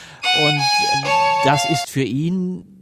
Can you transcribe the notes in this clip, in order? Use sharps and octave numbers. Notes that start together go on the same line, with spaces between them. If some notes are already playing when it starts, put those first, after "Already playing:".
F#5 D#7
G#5
C#5 A5
F5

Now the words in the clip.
Und äh, das ist für ihn